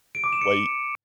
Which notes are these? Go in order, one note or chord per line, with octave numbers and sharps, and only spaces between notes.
D7
D6
E7
C#7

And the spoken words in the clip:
Wait,